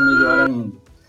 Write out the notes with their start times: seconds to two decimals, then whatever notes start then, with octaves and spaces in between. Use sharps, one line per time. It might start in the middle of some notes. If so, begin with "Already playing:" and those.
Already playing: F6
0.09 E4
0.25 B4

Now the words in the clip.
melhor ainda.